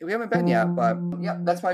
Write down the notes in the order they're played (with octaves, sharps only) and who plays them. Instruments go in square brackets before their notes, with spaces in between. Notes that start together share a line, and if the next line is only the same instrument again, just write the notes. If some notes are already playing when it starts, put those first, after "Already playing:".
[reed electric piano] F3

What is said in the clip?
We haven't been yet, but yep, that's my